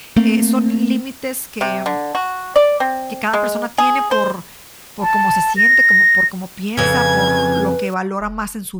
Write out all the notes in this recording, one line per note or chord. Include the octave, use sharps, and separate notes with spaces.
A3 A#3 C4
C3
D3
F#4
D5
C4
G#3
G#4
C5
A5
A#6
F2 C#3 B4 G#5 G#6